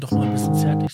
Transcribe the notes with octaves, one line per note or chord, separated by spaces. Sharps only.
G#2
D#3